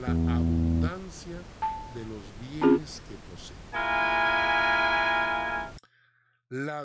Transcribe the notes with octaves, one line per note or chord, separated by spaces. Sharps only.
E2
A5
C4 C#4 F4 G#4
G#3 A#3 E4 F4 G#5